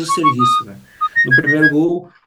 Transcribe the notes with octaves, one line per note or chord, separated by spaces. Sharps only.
C#6
C#6
D#6
D#6
A#6
G#6
A#6
G#6